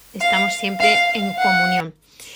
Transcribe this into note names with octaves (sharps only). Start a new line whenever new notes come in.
F5
F5
F#5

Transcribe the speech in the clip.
Estamos siempre en comunión.